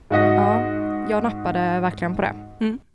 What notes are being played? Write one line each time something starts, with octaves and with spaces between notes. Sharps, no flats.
G#2 F#4 D#5 A#6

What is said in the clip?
ja, jag nappade verkligen på det. Mm.